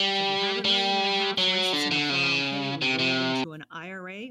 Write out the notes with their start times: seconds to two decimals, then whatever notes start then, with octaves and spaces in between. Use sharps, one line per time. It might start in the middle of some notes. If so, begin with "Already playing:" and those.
Already playing: G3
0.65 G3
1.38 F#3
1.73 D3
1.91 D3
2.09 C#3
2.82 C3
2.99 C3